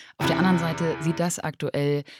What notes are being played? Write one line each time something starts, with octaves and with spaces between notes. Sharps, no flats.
E2 C3 E4 F#6